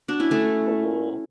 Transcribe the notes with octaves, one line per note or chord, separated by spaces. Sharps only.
D4 F#4
C#4 E4
A3 C#4